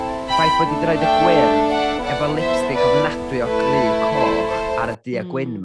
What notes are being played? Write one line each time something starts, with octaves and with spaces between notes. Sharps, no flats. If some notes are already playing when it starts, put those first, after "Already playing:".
Already playing: C4 E4 A4
G5 B5
A3 D4 A4
E5 G5
D5 F#5
B3 E4 A4 D5 F#5
C5 E5
B4 D5
A3 E4 A4 B4
A4 C5
A4 C5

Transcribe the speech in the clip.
Mm. Y ffaith bod i wedi rhaid y gwyrdd efo hmm. lipstick ofnadwy o gry coch ar y du a gwyn hmm.